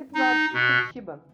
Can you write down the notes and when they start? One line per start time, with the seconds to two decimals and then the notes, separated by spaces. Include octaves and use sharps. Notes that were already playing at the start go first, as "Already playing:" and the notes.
0.15 D#4
0.53 B2